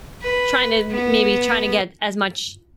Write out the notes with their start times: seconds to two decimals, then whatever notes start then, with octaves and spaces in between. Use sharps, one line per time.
0.22 B4
0.90 B3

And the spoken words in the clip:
trying to maybe trying to get as much